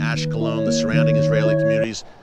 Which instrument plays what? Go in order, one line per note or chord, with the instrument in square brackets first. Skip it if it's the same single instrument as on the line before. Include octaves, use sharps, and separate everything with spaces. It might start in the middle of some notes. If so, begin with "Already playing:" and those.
Already playing: [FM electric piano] D#3 A#3
[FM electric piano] D#3 [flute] B4
[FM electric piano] E4 [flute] E5
[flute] D#5
C#5
[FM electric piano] A#3
[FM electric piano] D#3 [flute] C#5
[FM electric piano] D#3
E4